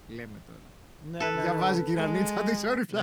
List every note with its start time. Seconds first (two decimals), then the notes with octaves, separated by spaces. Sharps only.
1.20 A4 B4
1.96 G#3